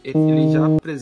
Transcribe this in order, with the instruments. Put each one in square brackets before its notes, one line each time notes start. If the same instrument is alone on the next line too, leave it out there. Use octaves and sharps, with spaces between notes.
[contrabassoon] D#3